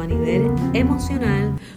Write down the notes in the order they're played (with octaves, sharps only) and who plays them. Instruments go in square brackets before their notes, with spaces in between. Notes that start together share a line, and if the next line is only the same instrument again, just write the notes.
[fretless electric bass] E2 [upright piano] A#3
[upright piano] A#3
[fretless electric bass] C#3
[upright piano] B3
[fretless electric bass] F3
[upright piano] C4
[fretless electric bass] E2 [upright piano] B3
[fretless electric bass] E2
[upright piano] B3
[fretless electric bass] C#3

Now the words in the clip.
a nivel emocional